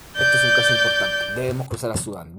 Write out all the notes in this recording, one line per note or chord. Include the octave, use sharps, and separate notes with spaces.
D5 G6